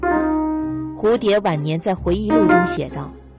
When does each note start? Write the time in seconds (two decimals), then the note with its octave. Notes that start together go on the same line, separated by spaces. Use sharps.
0.03 F4
0.11 D#4
2.30 D#4
2.49 F4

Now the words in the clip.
蝴蝶晚年在回忆录中写道